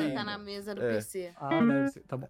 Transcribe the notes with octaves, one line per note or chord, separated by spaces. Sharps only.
E4
A#3
C#4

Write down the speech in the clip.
você tá na mesa do é. PC. Ah, deve ser. Tá bom.